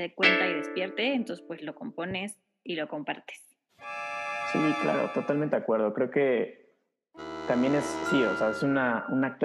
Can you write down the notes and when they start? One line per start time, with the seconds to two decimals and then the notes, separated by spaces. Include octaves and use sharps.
0.23 D4 E4 A4 C5 C#5 E5
3.83 D5 F5 G#5 D6 E6
7.18 D#2 E4
8.06 F6 F7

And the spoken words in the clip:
dé cuenta y despierte, entonces pues lo compones y lo compartes. Sí, claro, totalmente de acuerdo. Creo que también es, sí, o sea, es una, un acto